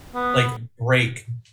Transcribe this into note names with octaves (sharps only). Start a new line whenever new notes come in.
B3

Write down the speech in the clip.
like break